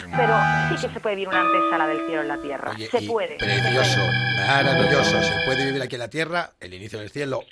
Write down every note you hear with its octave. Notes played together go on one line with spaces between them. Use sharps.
D#2 B3 E4 G4 G5 G#5
E4 D5 D6 D#6
G2 B2 D#3 G5 G#6
D#2 E3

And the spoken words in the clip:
Pero claro sí que sí. se puede vivir una antesala del cielo en la tierra. Oye, se puede. se puede, Precioso, maravilloso. Se puede vivir aquí en la tierra, el inicio del cielo.